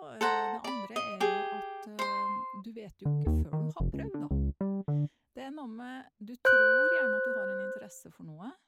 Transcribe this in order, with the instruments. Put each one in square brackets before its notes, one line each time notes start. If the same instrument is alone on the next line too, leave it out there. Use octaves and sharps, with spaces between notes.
[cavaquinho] A4 C5 F#5 A#5
D5 B5
D#5
G4 G#4
C5 C6
[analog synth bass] D3
D#2
D#3
F1
C#2
D3
C#2
G3
D3
[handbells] C5 F#6